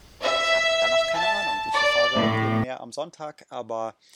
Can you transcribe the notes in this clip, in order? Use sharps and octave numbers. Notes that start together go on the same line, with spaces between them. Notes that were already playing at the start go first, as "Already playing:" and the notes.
E5
A5
D5
A2